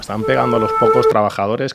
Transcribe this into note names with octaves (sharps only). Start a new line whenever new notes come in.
A4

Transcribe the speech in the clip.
están pegando a los pocos trabajadores